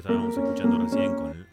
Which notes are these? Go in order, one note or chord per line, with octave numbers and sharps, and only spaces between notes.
A#3 A#4
C#4
A#3
C#4